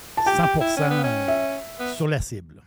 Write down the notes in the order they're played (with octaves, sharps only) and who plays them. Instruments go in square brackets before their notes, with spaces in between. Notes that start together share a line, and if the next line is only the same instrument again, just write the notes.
[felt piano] A5
[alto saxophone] G4 [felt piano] G5
[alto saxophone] G4
E4
C#4
B3
C#4
[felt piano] E5
[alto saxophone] B3